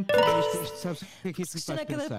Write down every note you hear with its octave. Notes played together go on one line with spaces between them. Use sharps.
A4 B4 D5 A#5 B5